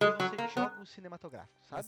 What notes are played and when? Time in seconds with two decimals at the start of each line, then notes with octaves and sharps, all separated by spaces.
0.01 G#3
0.20 F#3
0.38 A#3
0.57 B3